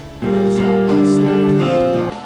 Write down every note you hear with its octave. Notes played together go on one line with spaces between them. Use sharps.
A#2 G3 A#3
A#2 G3 A#3
D3 G3 D4
D3 G3 D4
A#2 F3 C4 F4
A#2 F3